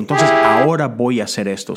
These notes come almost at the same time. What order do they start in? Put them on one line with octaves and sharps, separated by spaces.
G4 G#4 E4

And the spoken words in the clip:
entonces ahora voy a hacer esto.